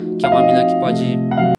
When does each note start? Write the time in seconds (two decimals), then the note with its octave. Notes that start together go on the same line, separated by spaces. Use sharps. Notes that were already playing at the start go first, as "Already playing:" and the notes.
Already playing: F3 A3 D#4 F#4
0.24 F5
0.32 F3 C4 D#4 F#4 D#5
0.85 C3 F3 A3
1.31 F#5
1.37 C3 F#3 F5